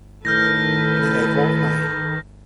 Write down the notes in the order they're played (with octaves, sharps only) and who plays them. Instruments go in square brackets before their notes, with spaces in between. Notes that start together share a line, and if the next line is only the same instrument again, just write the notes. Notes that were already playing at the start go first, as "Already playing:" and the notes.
[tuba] A2 [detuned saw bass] D#3 [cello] A4 B4 [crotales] F6 G6 A#6